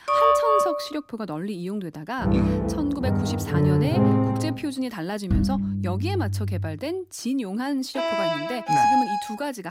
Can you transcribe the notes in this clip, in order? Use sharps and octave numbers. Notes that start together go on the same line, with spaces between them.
D5 C#6 D#6
C2 G2 E3 A3
F2
E2 G2 D#3
F#2 D3
A2 C3 G#3 C4
G2 E4
E4
G#5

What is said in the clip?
한천석 시력표가 널리 이용되다가 음. 1994년에 국제 표준이 달라지면서 여기에 맞춰 개발된 진용한 시력표가 있는데 네. 지금은 이두 가지가